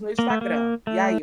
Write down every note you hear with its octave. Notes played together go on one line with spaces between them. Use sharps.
A#3
A3
A#3
A3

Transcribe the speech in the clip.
no Instagram. E aí,